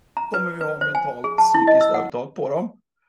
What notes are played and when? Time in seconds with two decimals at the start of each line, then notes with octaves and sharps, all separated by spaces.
0.17 A#5
0.34 B4
0.61 B4
0.81 C5
0.95 G#5
1.24 G#4
1.38 A5
1.54 E4
1.67 D#5
1.81 E6
1.94 F#5